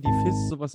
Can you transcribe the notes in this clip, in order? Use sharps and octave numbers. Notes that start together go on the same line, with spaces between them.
G#1 G#2 D#3 A5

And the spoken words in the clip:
die FIS sowas